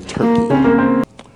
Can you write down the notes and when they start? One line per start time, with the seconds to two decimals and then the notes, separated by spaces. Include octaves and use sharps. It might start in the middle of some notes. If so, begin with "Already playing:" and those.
0.22 A#3
0.50 C#3 C4 C#4
0.64 A#3
0.78 C4